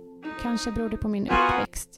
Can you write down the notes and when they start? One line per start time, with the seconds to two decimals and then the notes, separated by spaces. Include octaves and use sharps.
0.23 D#4
1.29 B3 F4 F#4 A#4 G#5